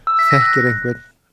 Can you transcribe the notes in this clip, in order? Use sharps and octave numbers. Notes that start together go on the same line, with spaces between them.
E6
B6
A#6
F#6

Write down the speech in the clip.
þekkir einhvern